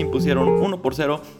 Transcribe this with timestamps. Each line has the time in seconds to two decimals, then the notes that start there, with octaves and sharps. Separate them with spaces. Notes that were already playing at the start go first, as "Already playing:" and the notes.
Already playing: F2 G4 A4
0.19 F3
0.41 A4
0.47 G#4 A#4